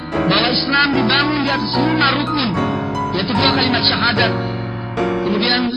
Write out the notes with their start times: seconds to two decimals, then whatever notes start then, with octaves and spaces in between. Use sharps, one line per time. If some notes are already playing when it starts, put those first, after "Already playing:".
Already playing: E2 D#3
0.12 E2 D#3 G#3 C#4 E4
0.93 B1 B2 F#3 B3 E4
1.20 C#6
1.47 B5
1.73 B1 B2 F#3 B3 E4 A#5
2.01 C#6
2.27 D#6
2.54 G#1 F#2 C#3 G#3 C#6
2.95 B5
3.35 G#1 F#2 C#3 G#3 A#5
4.16 A#1 A#2 F#3 A#3 C#4
4.97 A#1 A#2 F#3 A#3 C#4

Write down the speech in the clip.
bahwa Islam dibangun di atas lima rukun, yaitu dua kalimat syahadat, kemudian